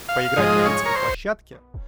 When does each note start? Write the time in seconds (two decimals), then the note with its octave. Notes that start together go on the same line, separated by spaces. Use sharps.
0.09 F5
0.36 G#2 F3 G#3 D#5
0.66 C#5
0.85 A#4
0.95 C5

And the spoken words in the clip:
поиграть на детской площадке,